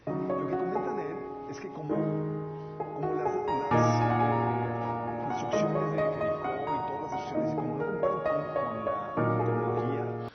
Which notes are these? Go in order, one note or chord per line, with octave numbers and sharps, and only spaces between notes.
C#3 F#3 D#4 D#5
C#5
F#4
G#4
D#3 G#3 D#4
G#4
F#4
G#4
A#5
A#2 A#3 D#4 G#5
G#5
F#5
G#5
A#5
G#5
A#5
G#5
G#5
F#5
D#3 G#3 D#4 D#5
C#5
D#5
D#5
F#5
A#5
F#5
D#3 A#3 D#4 D#5
G#4
A#4
C#5
D#5
C#5
C#5
A#2 F#3 D#4 A#4
G#4
A#4
F#4
G#4